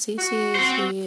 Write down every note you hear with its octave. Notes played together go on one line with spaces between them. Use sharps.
F#4
C4 C5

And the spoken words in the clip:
sí, sí, sí,